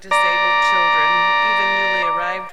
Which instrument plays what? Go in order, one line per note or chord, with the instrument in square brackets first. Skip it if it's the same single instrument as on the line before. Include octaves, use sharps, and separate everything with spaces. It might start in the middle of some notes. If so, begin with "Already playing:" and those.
[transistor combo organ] D5 A#5